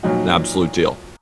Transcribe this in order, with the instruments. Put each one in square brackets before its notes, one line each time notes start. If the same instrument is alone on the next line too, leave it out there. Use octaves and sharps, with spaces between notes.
[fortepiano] A#2 F3 F#3 D#4 F#4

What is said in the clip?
An absolute deal